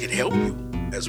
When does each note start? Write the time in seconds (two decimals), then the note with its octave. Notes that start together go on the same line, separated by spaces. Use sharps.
0.31 G#3 D#4 F#4 A#4
0.73 F2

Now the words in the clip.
can help you as